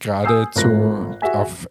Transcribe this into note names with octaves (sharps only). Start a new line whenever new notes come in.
G#5 D#6 E6 G6 C7
G#1 A3 F4 A#4 F#6 A#6
F#4 G#4 E5 G#5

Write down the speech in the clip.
gerade auf